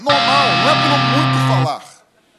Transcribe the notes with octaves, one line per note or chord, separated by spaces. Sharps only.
C3 F5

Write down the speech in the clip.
Normal, não é pelo muito falar.